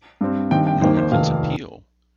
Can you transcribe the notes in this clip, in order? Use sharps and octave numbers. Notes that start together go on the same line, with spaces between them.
G2 G3 C4
G2 D#3 C4 G5
G5
D#2 D#3 A#3 C5
C5
F1 D#2 D#3 F5